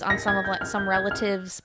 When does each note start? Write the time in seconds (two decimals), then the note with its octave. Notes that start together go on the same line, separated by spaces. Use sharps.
0.10 A#6
0.28 G#6
0.44 G6
0.61 F6
0.78 G6
0.94 G#6
1.11 F6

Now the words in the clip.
on some of like some relatives'